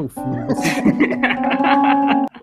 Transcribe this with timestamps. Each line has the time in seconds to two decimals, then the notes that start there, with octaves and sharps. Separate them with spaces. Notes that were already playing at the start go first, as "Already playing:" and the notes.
0.17 C4 D4
0.57 B3 C#4
1.37 C4
1.44 C#4
1.52 C4
1.59 C#4
1.66 C4
1.73 C#4
1.80 C4
1.87 C#4
1.94 C4
2.02 C#4
2.09 A#3 C4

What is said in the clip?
O filme. Você-